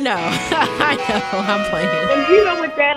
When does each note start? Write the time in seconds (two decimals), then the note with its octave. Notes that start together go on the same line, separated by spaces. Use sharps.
0.16 B1 A2 F#5
0.62 G#4 B4
0.99 F#3 G5
1.46 D#5
1.78 B4
2.12 C#5 F5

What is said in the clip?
know. I know. I'm playing. And even with that,